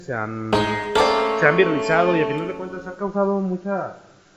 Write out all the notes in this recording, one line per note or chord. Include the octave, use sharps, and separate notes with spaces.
G#2 G#3 D#4
A3 A#3 C4 C#4 A4 D5